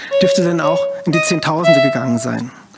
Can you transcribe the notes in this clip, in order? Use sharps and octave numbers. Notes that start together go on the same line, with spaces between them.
C#5
C#5
D#5
E5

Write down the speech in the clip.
dürfte denn auch in die Zehntausende gegangen sein.